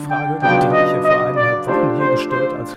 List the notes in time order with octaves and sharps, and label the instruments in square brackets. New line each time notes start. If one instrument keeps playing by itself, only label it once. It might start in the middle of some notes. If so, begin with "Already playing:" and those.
Already playing: [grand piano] D3 D4
[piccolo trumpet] G5
[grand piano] C#3 F#3 B3 D4 F4 [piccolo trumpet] G5
[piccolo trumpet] D#5
D#5
D5
[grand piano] F3 A3 D4 G4 [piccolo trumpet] C5
[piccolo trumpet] C5
C5